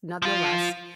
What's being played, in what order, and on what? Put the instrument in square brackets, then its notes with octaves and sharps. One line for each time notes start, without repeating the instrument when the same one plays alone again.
[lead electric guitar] F3 F4